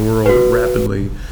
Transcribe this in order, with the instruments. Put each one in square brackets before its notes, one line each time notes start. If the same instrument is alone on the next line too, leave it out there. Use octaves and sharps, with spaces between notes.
[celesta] F#4 B4